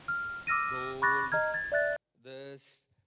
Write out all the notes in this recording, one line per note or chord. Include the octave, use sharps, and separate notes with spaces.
F6
D6 E6 F6 A#6 D#7
B5 C#6 D6 F#6 A6 A#6
D#5 A#5 F6 G#6
G#6 A6
D5 E5 F#6 A6